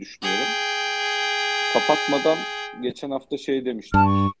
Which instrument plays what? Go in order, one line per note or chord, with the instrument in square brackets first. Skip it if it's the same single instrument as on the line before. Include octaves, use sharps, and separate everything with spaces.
[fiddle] G#4 G5
[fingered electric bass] G2 [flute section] A5 F6
[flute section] C#6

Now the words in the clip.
düşünüyorum. Kapatmadan geçen hafta şey demiştik.